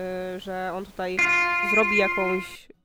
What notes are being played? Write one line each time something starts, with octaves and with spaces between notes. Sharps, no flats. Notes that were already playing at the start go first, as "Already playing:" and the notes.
F4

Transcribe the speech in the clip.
yy, że on tutaj zrobi jakąś